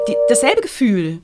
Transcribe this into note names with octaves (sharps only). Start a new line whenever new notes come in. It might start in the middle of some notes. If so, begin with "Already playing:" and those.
Already playing: A#4 D5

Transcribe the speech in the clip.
dasselbe Gefühl.